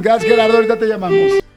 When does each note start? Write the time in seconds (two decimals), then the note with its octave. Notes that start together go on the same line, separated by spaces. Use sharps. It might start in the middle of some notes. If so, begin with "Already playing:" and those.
0.19 A4
1.09 G4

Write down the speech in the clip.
Gracias, Gerardo. Ahorita te llamamos.